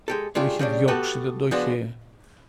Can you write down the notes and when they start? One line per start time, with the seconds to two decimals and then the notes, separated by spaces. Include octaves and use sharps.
0.08 G#3 G4 A4
0.35 G#3 A3 D4 F4 G4
0.59 C#3 G3 C#4 D4
0.88 A3 B3 F#4 G4 A4 B4
1.51 F3 G#3 B3 D4 F#4